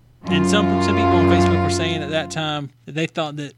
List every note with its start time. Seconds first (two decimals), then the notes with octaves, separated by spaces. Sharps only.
0.24 F#2 F4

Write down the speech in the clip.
And some some people on Facebook were saying at that time that they thought that